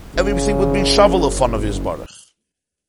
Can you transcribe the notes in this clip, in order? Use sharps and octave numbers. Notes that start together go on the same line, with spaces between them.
F#1 C#3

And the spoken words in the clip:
everything would be shovel upon of his barach.